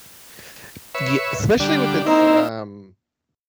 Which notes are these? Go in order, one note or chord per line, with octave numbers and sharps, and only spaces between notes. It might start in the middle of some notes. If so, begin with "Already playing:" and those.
B4 C#5 E5
D3 G3 D4
A#3 C4 D#4 E4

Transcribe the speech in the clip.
Yeah, especially with its um